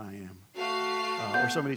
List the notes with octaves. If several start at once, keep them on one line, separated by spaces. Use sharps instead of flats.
A3 F#4 F5 C7
B3 G6